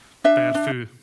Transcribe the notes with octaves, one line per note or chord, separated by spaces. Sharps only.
D4 E5
D4